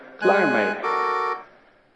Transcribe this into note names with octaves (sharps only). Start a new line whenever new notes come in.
G#3 G#5 F#6
F#4 A4 A#4 D6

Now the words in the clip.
klaar mee.